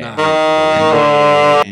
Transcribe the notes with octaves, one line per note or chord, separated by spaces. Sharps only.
D#3
D3